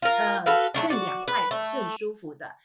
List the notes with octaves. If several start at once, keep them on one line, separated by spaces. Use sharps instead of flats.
F4 A#4
F#4 A4 B4 F5
F#3 G#3 A3 D4
F#4 D5
B4
A3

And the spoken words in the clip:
呃是很凉快的，是很舒服的。